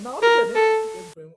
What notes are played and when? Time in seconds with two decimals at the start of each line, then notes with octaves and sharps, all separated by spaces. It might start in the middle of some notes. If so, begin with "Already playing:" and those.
0.23 A#4
0.55 A4